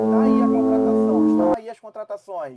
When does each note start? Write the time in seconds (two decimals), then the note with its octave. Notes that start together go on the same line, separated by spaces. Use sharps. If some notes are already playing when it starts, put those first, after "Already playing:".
Already playing: A2 A3
0.21 C4
0.50 A2
0.79 A3
1.08 D#4
1.37 F3